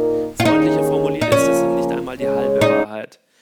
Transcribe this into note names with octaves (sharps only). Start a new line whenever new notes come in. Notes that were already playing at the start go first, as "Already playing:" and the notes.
Already playing: A#2 A#3 D#4 A#4
F4
D#2 D#3 C#4 D#4 G#4 C#5
D#4
C#3 F3 A#3 C#4 F4 A#4
C#3 G#3 C#4 G#4 C#5
D#4